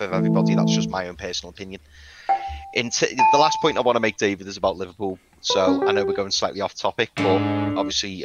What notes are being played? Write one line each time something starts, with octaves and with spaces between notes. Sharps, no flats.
E3 A3
G5
A5
B4
C#4
G4
G#2 D3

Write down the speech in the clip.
of everybody. That's just my own personal opinion. In t- the last point I want to make, David, is about Liverpool. So I know we're going slightly off topic, but obviously,